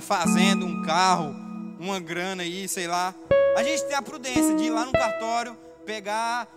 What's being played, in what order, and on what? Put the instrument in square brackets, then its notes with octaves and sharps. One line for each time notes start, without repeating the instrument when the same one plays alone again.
[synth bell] F#3 A3 D#6 D#7
[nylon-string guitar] C#5
D#4
E5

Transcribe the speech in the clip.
fazenda, um carro, uma grana aí, sei lá. A gente tem a prudência de ir lá no cartório, pegar